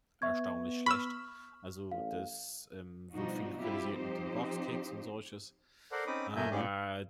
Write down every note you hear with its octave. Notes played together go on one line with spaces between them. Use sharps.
B3 E5 C#6 G#6
B5 C#6 E6 F6
A1 F5
B2 F3 G3 D4 D#4 F#4
F3 G3 C4 E4 F4 G4
F3 C4 D#4 G4 C5
A4 A#4 C5 D5 F#5
C4 C#4 D#4 B5 D6 D#6
A3 A#3 A#4 E5 G#5 G6
C#4 G4 G#4 D5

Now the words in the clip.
erstaunlich schlecht. Also das ähm, wird viel kritisiert mit den Boxkicks und solches. Aber mhm.